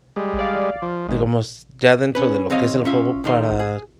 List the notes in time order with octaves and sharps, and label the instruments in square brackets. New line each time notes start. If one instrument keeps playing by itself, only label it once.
[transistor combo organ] G3 G#3
[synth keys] D5 F5
[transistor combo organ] F3
[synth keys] G#1 [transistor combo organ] G#2
[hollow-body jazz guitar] C#4 B4
D#2 C4 C#5 D#5 F5
C#4 F4 E5
C#2 D#3 D#4 C6
G#4